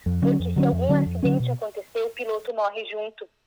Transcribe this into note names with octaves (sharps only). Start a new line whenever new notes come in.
F2
D3 F#3 C#4
F2
D3 F#3 C#4
F2
D3 F#3 C#4
F2
D3 F#3 C#4
B2